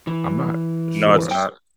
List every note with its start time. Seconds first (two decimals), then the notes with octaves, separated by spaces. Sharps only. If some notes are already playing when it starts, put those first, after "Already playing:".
0.07 E3
1.31 G5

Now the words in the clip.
I'm not No, it's not.